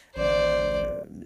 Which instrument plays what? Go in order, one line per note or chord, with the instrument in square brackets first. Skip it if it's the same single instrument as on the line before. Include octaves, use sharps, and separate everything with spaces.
[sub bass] A1 [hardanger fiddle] C5 D5